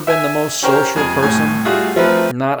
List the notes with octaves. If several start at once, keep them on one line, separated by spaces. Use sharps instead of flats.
E5 G#5
C#4 G4 A#4 C5 C#5 G5
F2 G#3 G#4 G#5
C2 A2 G#5
G3 A3 F4 F#4 G#4
F3 A3 C4 A#4 B4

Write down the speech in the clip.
been the most social person, not